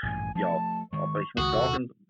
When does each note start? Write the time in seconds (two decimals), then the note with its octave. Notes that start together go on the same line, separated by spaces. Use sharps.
0.03 A1 G2 A#2 G#5
0.35 F3 A3 A5
0.93 D#3 G#3 C#6
1.38 C#2 D#3 G#3 F#4 D#6
1.54 D#1 C3 A4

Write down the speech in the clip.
Ja, aber ich muss sagen,